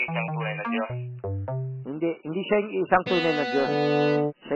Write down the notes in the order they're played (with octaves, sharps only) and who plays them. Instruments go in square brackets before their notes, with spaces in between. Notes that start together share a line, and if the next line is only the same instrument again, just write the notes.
[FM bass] E3
D#3
A#3
B2
G2
C3
[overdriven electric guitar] B3
[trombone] D3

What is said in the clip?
isang tunay na Diyos. Hindi hindi siya yung isang tunay na Diyos. Siya